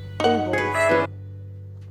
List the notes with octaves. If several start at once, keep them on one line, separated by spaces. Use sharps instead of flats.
D#4 F#5
G#4 B4 C#5
G#4 D5 E5
E3 C#4 B4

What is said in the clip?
evolución